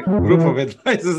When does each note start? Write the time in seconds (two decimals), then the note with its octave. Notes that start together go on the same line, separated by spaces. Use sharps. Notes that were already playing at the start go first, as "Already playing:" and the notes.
0.07 F#3
0.13 G#3
0.19 F2
0.25 G#2
0.31 E3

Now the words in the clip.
wow. group of advisors,